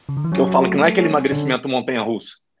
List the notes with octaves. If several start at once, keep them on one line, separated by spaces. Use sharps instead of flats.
C#3
D3
E3
F#3 C#4
F#4
A3
A3
C#4
C#4
D3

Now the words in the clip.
Que eu falo que não é aquele emagrecimento montanha-russa,